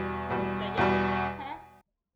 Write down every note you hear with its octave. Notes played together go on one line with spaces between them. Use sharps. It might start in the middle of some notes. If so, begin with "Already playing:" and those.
Already playing: E2 B2 G3
E2 B2 G3
E2 B2 G3